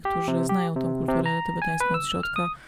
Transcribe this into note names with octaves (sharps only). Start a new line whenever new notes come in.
G4
C3
G4
C3
C3
A#5
G#5
B4
E6
F6
D#6